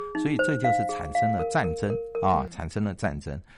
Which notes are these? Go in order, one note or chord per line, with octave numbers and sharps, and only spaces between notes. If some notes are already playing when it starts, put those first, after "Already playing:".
Already playing: G#4
D#4
C5
F5
G#4
F5
A#4
A#4
A#4
A#4